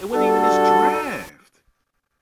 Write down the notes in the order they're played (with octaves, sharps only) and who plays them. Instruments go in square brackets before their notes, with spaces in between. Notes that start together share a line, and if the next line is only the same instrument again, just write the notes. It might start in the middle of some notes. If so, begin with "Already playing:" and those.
[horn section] G3 D4 F#4 A4